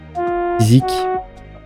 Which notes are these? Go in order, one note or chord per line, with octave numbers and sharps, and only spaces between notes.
F4
F#4